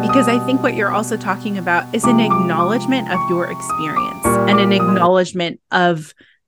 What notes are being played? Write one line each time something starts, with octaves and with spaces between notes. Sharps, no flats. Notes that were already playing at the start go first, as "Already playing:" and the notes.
Already playing: B2 G3
D#6
C3 F3 G#3 D6
D6
D6
C#6
D#6
D6
A#2 G3 C#6
D6
D#6